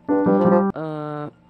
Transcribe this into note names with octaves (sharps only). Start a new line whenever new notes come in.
G2 D4
G2 G3
F3
G3
F3